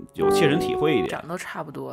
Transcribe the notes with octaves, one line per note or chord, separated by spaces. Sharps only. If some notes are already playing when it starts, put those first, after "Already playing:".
G2 D3 G3 B3 G4
F#4